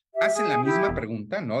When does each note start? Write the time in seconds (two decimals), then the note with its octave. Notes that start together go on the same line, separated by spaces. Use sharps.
0.13 G4 E5
0.34 G#4
0.63 E4 G4
0.89 E1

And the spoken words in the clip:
hacen la misma pregunta, ¿no?